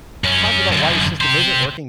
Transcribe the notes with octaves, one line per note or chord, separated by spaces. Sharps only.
F#2 C#4
F#2 D3
G4 C5